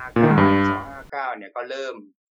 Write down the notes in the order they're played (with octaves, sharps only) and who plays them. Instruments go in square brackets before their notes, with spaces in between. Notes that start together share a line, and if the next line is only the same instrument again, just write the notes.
[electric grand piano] A#2
D#3
G#3
G2